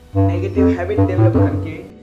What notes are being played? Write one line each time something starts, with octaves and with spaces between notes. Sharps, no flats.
G2
F2
G2
A2
F2
G2